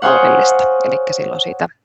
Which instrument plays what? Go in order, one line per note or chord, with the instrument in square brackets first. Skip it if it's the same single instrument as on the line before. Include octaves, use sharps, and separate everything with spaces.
[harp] G#4 C5 C#5 F5 F#5